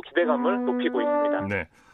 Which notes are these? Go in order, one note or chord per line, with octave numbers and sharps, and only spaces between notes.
B3
D4